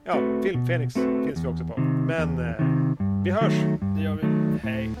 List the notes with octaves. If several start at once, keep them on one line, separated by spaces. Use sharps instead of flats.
A3 C4 F#4 B4
B2
A3 C4 F#4 B4
E2
C3 D#3
E2
C3 D#3
G2
D#3 F#3 A3
G2
D#3 F#3 A3
A2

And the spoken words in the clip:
Ja, Filmfenix finns vi också på. Men eh, vi hörs! Det gör vi. Hej!